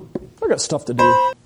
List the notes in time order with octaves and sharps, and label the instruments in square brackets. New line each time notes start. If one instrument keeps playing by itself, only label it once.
[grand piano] C5 [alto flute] B5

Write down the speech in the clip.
I got stuff to do.